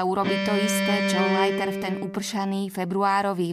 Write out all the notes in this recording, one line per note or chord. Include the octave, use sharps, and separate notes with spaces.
G3 G4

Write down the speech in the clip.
urobiť to isté, čo Lajter v ten upršaný februárový